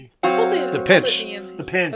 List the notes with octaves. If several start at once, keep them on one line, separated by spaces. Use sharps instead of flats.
F#3 C4 F#4 C5 F5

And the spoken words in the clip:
they called the The they pinch. The, the pinch.